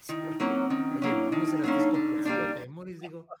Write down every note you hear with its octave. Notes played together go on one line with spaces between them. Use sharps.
D#3 E4
D#4
F#3 A#3 C4 C#4
C4
D#3 C#4
D4
F#3 A#3 C#4
E4
D#3 D#4
D#4
F#3 A#3 C#4 D4
D#4
D3
G3 A#3 D4